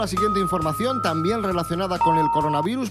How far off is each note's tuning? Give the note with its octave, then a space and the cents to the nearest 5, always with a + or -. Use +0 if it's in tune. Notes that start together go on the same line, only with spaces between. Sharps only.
D#6 +15
E6 +25
A#5 -15